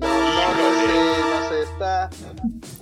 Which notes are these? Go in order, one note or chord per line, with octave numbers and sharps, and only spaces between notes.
E4 A#4 A5 D6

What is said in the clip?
no, no, no sé, no sé, está.